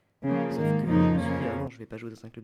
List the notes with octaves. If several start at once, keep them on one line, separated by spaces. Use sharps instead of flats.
C#3 F3 A#3
G#2 D#3 A#3
F2 C#3 F3 A#3 D#4
F2 C#3 F3 A#3 C#4